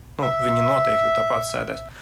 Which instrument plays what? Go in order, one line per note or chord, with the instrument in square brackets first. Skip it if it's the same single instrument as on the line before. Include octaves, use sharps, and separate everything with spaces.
[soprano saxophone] E5